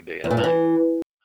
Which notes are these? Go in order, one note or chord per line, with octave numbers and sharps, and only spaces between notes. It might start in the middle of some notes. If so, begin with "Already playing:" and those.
E2
A#2
G2
E3